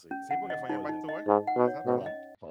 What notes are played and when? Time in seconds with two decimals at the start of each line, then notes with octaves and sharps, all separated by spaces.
0.11 C#4
0.31 F#5
0.50 D#5
0.69 D#4
0.89 D#4
1.09 D#5
1.28 G#2 D#4
1.47 F#5
1.57 B2
1.67 C#5
1.87 B2 C#4
2.06 D#5